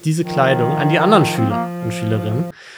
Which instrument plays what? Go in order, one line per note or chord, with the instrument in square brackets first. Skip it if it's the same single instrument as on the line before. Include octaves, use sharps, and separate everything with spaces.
[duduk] D#3 [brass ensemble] F3
[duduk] C4
A#3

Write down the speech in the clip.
diese Kleidung an die anderen Schüler und Schülerinnen.